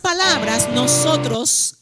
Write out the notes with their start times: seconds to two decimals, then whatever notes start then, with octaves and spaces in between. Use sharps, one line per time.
0.22 G2 E4 D5 A5
0.70 C3 D4 F4